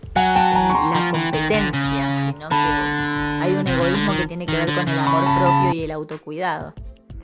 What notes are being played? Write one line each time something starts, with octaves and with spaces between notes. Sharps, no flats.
F#3 F#5 G#5
G5 A5
G#5 A#5
C#6
A#5 C6
F3
E3
D#3
D3
C#3
D3 A5 B5
C3
C#3
D3
D#3
D#3
D3
C#3
B5 C#6
A5 B5
A5 B5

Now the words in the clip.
la competencia, sino que hay un egoísmo que tiene que ver con el amor propio y el autocuidado.